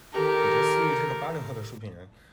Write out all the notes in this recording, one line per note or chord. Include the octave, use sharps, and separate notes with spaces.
D#3 G4 A4 A#4